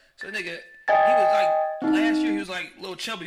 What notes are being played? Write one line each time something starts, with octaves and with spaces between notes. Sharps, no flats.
A6
D#5 G5 G#5 G#6 A6
C4 D#4